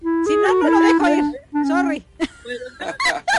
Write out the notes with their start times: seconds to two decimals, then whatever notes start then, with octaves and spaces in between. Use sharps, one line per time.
0.04 E4
0.26 G#4
0.46 F#4
0.62 D4
0.67 E4
1.00 D4
1.54 D4
1.63 C#4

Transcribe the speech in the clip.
si no, no lo dejo ir. Sorry.